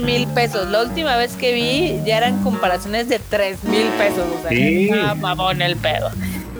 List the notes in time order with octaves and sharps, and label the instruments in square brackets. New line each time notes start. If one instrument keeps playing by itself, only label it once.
[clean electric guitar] D2
F3
F#2
D#2
G2
F#3
[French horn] A2 [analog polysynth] A#3 A#5 D7 [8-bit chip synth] D#4 F#4
[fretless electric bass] G3
D#3
D3
A1
F#2